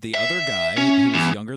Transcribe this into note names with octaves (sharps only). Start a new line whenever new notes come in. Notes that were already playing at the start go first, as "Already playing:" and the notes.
E5
C#4
E2